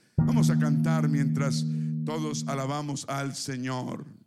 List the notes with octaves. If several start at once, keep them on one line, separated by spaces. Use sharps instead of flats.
D#3 A#3